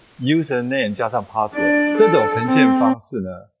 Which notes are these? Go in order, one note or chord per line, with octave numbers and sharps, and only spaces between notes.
D4 D5
A4
C4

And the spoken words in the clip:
username 加上 password，这种呈现方式呢，